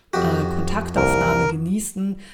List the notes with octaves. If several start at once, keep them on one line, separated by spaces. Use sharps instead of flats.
F2 F#4 G4
C2 A#3 A#4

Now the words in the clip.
äh, Kontaktaufnahme genießen,